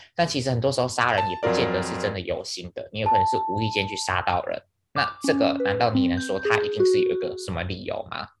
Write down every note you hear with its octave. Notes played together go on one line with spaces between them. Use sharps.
A5
F2 F#3 F4 A#4 D5
A5
D6
C#4
B4
C4
G6
G#4
F#4